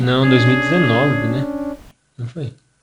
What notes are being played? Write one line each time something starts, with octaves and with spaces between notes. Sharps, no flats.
C#4 D4 G#4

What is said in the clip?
Não, 2019, né? Não foi?